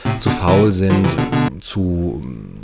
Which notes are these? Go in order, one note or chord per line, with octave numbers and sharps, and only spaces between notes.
A2 C3
B2 D3
C3 E3
D3 F3
C3 E3
B2 D3
B2 D3